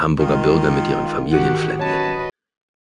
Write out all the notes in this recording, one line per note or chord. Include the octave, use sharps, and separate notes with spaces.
D#3 G#3 F4
G#2 D#3 F#4 G4 F#5
F#2 F#4 B4 C#5 D#5 A5